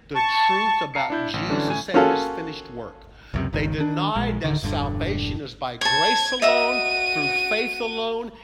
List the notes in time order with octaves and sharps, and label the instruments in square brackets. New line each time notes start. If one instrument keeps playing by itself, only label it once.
[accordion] A5 C#6
[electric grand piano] F5 A5 A#5 C7 C#7
D4 E4 G6
A1
D3 E3 C#4 D4 F#4
A2 C#4 G#5
[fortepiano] A#3 C#4 F4 F#4 G#4 A4
[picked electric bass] C#2 F#2 C3
G1 C#2 D#3
D#3 D4
A#1 G#3
D1 D2 D3 D#3
E1 G2 B2 D3
[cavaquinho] C#5 A5 [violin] G#6
[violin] F#4 D#7 [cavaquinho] D#5 E5 D#6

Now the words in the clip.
the truth about Jesus and his finished work. They denied that salvation is by grace alone, through faith alone,